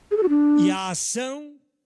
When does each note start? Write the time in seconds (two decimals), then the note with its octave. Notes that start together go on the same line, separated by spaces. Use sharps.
0.11 G#4
0.17 A4
0.23 F#4
0.29 D4